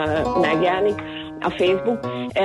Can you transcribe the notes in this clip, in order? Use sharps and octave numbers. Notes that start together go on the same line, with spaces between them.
A3
B3
C#4
A3
D#3
C#3
B2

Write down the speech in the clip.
megjelenik a Facebook,